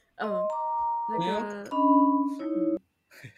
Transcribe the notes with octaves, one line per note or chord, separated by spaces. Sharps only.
D#5 C6
A#5 D6
C#4 D4 D#5 B5
D#4 E4 C#5